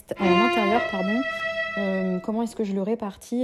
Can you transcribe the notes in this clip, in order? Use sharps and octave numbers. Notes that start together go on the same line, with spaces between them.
F4
E5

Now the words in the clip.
en intérieur, pardon, euh, comment est-ce que je le répartis?